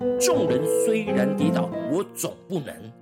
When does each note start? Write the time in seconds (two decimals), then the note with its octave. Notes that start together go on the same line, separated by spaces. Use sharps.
0.01 B3
0.33 C4 C#4 E4
0.47 E3 A4
1.06 G3 C4 G#4 C5
1.40 F3 A3 C4
1.72 E4 D#5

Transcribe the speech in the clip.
众人虽然跌倒，我总不能。